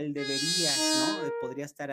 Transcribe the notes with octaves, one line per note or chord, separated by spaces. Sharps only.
G#4
D#4
A#4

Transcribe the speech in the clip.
él debería, ¿no? Eh, podría estar